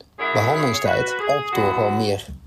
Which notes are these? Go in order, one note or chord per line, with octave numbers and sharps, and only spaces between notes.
F#2 F#3 E4 G#4 C#5
G#4 C#5
C#5
F#4 B4
G#4
G#2 F#3 B3 E4 F#4